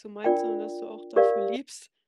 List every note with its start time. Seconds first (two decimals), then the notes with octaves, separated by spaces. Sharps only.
0.24 D4 F4 A#4 D5 G5
1.16 G4 A#4 D5 F5